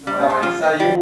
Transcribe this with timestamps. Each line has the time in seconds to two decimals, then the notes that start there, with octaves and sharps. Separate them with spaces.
0.07 G3
0.30 C5
0.43 F4
0.64 D#5
0.80 G3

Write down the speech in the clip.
Não. Não, ele saiu.